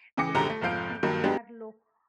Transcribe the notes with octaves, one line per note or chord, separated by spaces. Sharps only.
C#3 E3 G5 D6 A#6 C#7
A#1 F#2 D3 G4 A#5
A3
F1 G#2 F3 F5 G6 D7
G2 D#3 F#3 A#3
F#3 G#3 B3 D4 G4